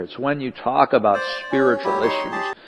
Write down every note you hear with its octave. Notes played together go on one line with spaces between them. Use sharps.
C5 D5
C#4
F#3 G3 E4 G4
D#4 C#5 C6
G4 G#4 A5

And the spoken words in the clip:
It's when you talk about spiritual issues,